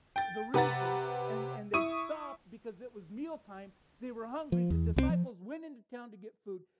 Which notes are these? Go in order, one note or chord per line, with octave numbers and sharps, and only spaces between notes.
G5 A6
C3 B4 F#5 A#5 A6
E4 C#6 D#6 D#7
F3
E2
C2 F#3 C4
F3